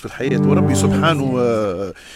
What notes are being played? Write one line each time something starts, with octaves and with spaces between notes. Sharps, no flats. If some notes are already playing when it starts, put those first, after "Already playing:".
G2 D3 G3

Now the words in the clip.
في الحياة وربي سبحانه آه،